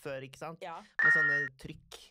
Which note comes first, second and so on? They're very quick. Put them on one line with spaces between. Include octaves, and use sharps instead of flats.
A6 A#6 F6